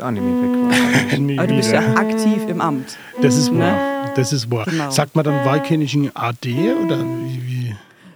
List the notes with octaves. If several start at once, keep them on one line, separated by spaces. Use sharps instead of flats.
B3
A3
B3
C#4
C#4
E4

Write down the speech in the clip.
mehr weg wahrscheinlich. Aber du bist ja aktiv im Amt. Das ist wahr. Ne? Das ist wahr. Genau. Sagt man dann Weihkönigin AD oder wie? wie?